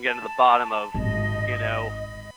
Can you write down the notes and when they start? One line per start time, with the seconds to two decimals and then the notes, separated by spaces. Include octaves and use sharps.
0.08 A5
0.94 G#1 D#5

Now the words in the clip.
getting to the bottom of, you know,